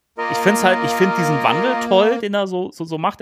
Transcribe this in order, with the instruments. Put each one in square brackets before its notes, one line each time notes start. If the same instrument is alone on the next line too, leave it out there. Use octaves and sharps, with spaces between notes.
[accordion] A#3 [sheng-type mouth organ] F4 A#4 D#5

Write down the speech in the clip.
ich finde es halt, ich finde diesen Wandel toll, den er so, so, so macht.